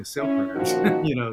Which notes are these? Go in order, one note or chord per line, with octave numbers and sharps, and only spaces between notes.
C#4 E4
A#2 D#3 F3 D#4 F#4 A#4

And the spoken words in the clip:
of sale printers, you know?